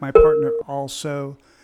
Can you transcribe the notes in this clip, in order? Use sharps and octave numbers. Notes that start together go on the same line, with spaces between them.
A#4